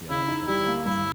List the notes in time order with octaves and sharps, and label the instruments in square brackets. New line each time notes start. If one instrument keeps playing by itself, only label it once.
[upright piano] C#3 [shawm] E4
[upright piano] D#4
[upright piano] G3 [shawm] E4
[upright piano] A#3
[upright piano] G2 [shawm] E4